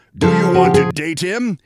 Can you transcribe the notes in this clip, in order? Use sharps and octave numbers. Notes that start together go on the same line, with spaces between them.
C#3 F3 A4
F#4
G4
G#4